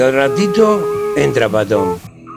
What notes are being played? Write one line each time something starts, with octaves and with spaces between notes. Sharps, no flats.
G#4
A4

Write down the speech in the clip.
al ratito entra patón.